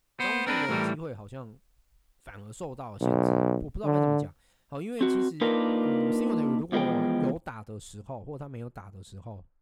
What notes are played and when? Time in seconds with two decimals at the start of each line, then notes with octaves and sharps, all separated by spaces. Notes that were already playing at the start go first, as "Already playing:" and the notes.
0.20 B3 C5
0.47 C4 D4 A#4 B4
0.69 A2 E3 G3
3.01 B1
3.84 D3
5.01 C4 F#4
5.41 A#3 D4 D#4 F4 A#4 B4
6.72 E2 F3 G#3 B3 G5